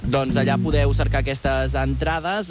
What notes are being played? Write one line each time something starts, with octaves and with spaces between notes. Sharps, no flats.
C#3
A#2 F#3
G#1
C2